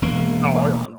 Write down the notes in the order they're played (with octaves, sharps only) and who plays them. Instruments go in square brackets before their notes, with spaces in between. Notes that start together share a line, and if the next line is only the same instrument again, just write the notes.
[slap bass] E1 A#3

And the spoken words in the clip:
fy Ja, Fan, ja, ja.